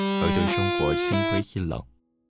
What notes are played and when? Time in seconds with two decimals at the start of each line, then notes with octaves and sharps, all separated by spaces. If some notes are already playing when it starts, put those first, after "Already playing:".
Already playing: G3
0.47 F4
1.13 E4